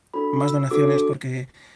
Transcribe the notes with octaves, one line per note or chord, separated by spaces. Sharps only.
D4 F#4 A4 B5
E6
D4 F#4 A4 D6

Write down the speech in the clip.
más donaciones porque